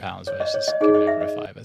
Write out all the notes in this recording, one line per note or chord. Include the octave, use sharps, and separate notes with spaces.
C#5
D#5
C#5
D#5
D#4 G#4 C#5 D#5
D#5
E5
D#5